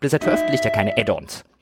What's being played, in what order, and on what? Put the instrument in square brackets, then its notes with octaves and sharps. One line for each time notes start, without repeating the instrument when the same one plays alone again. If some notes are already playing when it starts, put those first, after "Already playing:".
[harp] D#4 F#4 [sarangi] E5